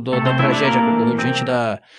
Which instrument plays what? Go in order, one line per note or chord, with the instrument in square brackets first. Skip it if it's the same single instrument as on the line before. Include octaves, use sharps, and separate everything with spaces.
[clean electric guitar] C3 A3 A4
C4 C5
A3 E4 E5
D4 D5
A3 A#3 A#4
E3
C3 C4